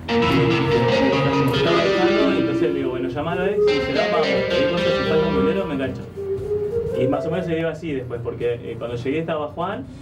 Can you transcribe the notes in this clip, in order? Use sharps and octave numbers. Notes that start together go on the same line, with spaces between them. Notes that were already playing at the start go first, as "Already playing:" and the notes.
A#2 A#4
E3
C#3
C3
A#2 A#4
C5
G#2
A#2 C#5
A#4
C#3 C5
C#3 A#4
F3 G#4
G#3 F4
G3 G4
E4
F4
C#4
E4
F4
G4
G#4
C4
G#3
A#4
G3 C5
F3 C5
G3 C5
A#4
G4
G#4
A#4
A#4
C5
E5
E5